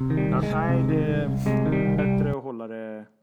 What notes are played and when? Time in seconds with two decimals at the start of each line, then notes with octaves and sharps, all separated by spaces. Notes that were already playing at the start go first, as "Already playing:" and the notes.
Already playing: C3
0.10 D#3
0.17 G3
0.30 C2
0.43 G#3
0.50 C2
0.69 C3
0.89 D#3
1.08 C2
1.27 C2
1.46 C3 G#3
1.66 D#3
1.72 G3
1.86 C2
1.98 G3
2.05 C2